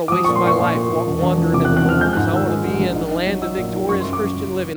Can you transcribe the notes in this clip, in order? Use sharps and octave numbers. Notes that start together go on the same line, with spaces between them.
D6
F3 D#6
C#6
A#2
C6
A#2 C#6
A#2
A#2
A#2
E1
E1
F3
C3 D6
F#6
E2
F#6
F3 F6
G#3 G6
F#6
G#2
F#6
D#3 E6
G#3
A#1
A#1
D#4
D#4
F#3
D#4 E6
A#2
D#4
F#2 C#6
C6
F#2
D6
F#2
F#1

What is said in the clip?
to waste my life wa- wandering in the wilderness. I want to be in the land of victorious Christian living.